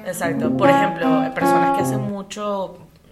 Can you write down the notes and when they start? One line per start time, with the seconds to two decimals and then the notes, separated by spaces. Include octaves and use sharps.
0.24 C#3 C#4
0.36 A#3
0.43 C3 C4
0.55 F4
0.62 E3 C#4 E4
1.03 C4
1.41 F3 C#4 F4
1.79 C3 C4